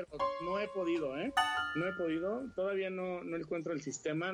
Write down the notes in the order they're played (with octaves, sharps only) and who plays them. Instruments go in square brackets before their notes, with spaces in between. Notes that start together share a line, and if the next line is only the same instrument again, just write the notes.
[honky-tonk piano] C#5 C6
[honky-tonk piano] F#5 A5 [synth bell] D#6 A6 F#7
[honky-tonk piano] F6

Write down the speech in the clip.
WhatsApp, pero no he podido, ¿eh? No he podido. Todavía no, no encuentro el sistema.